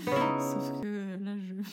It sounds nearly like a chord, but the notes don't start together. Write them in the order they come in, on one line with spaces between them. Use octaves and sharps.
B3 C#3 E4 D#4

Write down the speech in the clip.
sauf que là je